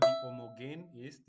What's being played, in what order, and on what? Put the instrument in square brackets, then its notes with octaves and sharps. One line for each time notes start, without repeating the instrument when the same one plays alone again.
[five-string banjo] E5